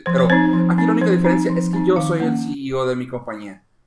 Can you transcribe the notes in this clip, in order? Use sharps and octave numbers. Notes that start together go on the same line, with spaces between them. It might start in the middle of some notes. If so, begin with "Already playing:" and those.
F3 C5
C#5
C4 D#4 C5
F3
C4 D#4
F3 C5
C4 D#4
F3
C4 D#4
D#3 F5
A#3 C#4